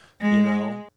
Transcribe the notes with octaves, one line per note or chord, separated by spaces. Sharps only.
G#3